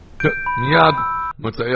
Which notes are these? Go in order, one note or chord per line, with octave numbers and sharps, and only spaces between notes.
G6 D7
B5
B5
E6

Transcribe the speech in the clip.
מיד, מוצאי